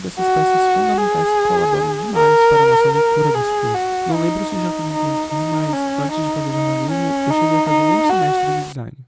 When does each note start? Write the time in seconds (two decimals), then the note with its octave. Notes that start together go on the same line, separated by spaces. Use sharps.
0.19 F#4
0.98 G#4
2.16 A#4
2.95 A#4
3.35 G#4
3.74 F#4
4.14 D#4
4.54 D#4
4.93 D#4
5.32 D#4
5.72 C#4
6.12 D#4
6.52 D#4
6.91 C#4
7.30 D#4
7.69 D#4
8.09 F#4